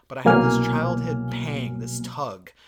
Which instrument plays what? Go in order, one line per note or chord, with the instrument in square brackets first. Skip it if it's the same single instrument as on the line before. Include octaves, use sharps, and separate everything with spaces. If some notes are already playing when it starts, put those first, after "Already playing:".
[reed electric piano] C2 B2 F#3 A#3 G#5 F6